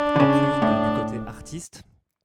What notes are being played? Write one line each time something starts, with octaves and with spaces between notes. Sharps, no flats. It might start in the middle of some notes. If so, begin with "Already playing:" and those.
Already playing: D4
D3
C#3
A2